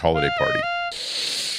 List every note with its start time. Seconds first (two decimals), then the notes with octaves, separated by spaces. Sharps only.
0.14 F5
0.38 D#5
0.63 F5